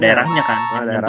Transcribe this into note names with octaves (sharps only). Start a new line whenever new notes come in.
A5 A#5 C#6 E6